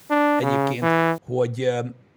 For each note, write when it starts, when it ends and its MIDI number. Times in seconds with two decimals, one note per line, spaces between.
0.10 0.40 62
0.42 0.70 49
0.82 1.12 52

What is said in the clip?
egyébként, hogy, ö,